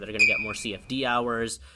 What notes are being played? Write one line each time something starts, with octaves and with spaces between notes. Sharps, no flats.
D7 D#7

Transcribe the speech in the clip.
They're going to get more CFD hours.